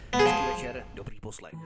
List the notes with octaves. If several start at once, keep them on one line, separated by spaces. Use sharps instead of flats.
B3
G#4
F3